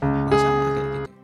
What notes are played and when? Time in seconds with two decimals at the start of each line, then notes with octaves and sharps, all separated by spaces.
0.02 C#2
0.31 G#4